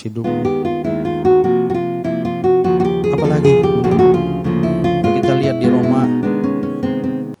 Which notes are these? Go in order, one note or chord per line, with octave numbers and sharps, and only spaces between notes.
D#2 D#3 G#3 B3 F4
G4
F4
D#2 D#3 G#3 B3 E4
F4
F#4
C3 F3 A#3 F#4
F#4
F4
C3 F3 A#3 E4
F4
F#4
D#2 C#3 F3 F#4
F#4
G4
G#4
A#4
D#2 C#3 F3 A4
G#4
G4
D2 C#3 F3 A#3 F#4
G4
F#4
F4
D2 C#3 F3 A#3
E4
F4
B2 G#3 B3 F4
F4
E4
B2 G#3 B3 F4
E4
D#4
C3 D#3 G#3 B3 D4
C#4
C#4
C3 D#3 G#3 B3 C4
C4